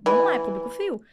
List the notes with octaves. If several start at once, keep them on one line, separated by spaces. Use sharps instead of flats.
E3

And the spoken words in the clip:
Vamos lá, é público frio.